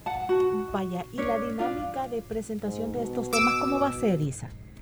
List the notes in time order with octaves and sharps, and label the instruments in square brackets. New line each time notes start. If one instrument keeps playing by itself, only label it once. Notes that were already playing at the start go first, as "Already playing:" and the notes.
[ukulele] F#5 A5
F#4
C#4 D4 C#5
D4 F4
[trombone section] G#2
B2
[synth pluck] D6 E6